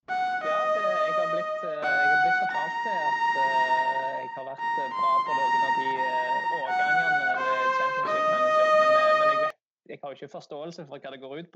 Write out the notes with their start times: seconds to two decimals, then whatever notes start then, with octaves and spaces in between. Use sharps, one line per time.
0.09 F#5
0.44 D#5
1.82 F#5
2.51 A#5
4.60 A#5
4.94 C6
5.29 A#5
5.98 A#5
6.68 F#5
7.37 C5
8.06 D#5